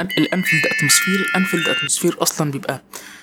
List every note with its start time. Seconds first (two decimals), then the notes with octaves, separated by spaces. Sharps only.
0.09 B6 C7 F#7
0.45 A6 A#6 C7 C#7 D#7 E7
0.89 E6 F6 C7 D#7
1.57 G6 E7 F7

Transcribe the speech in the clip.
الأنفيلد atmosphere الأنفيلد atmosphere أصلا بيبقى